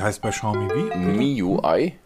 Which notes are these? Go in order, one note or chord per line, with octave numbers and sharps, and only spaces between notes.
G5
F#4
A4
F5
G#4